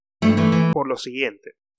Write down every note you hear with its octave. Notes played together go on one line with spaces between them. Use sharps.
G2 A3
E3 A3
E3